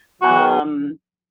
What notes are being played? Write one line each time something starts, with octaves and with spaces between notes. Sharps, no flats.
B2 F#3 B3 F#4 G#4